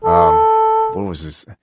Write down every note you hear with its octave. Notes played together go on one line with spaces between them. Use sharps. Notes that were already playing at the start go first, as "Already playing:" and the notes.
A4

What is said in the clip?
Um, what was this?